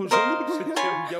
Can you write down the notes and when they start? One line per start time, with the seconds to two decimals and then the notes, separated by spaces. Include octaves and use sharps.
0.11 A#4 C5 D#5 F5
0.76 F4 C#5 G#5 B5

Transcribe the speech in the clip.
уже лучше, чем я